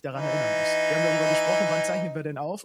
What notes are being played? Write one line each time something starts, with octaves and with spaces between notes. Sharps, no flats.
E3 D#4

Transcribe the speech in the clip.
daran erinnern muss. Wir haben darüber gesprochen, wann zeichnen wir denn auf?